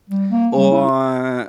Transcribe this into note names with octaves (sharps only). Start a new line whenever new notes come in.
G3
A#3
G3
E4